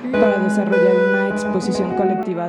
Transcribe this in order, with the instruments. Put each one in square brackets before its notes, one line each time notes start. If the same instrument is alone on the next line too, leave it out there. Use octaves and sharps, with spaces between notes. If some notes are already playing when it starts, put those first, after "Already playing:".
[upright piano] G#3 [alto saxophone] B4
[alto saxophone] B4
[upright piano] G#3
G#3
B3
G#3
F#4